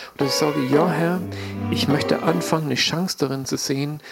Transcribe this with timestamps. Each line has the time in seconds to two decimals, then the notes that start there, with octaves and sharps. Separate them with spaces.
0.21 C#4 A#4 B4 C#5
0.73 G#3 A3 B3 D#4
1.16 G2
1.53 G2 A#3 B3
1.90 A#2 C4 G4 A#4 C#5
2.27 D4 E4